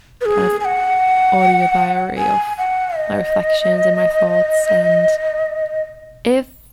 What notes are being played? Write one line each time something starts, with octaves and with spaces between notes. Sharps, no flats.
B4
G#4
G#5
F#5
G#5
F#5
D#5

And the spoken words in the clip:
kind of audio diary of my reflections and my thoughts and if